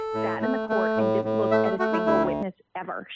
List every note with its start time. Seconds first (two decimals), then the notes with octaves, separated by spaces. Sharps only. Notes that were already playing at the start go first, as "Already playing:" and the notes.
Already playing: A4
0.14 A2
0.42 A3
0.69 A3
0.96 A2
1.24 A2
1.51 A3 E5
1.65 E5
1.79 A3 F#4
1.93 E4
2.06 D2 E4